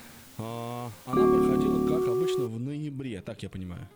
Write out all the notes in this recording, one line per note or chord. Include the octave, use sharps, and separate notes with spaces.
D1 F#4 D6